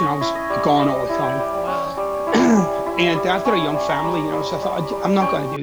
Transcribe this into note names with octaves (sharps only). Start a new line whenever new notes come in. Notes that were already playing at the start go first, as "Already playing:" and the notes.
Already playing: C#4 C#5 D#5
E4
D#5
G3
G3 D#5
E4
G5
G3
C#4
G3
E4
G3
E4
G3
C#4 G#5
G3
A#5
G3
G3
G3
G3
C#4 G5